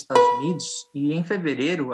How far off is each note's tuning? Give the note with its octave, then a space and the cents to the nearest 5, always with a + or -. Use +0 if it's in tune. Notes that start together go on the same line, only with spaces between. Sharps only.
B4 -25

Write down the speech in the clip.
Estados Unidos e, em fevereiro,